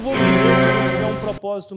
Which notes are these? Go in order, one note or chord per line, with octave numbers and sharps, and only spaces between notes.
C3 F#3 C4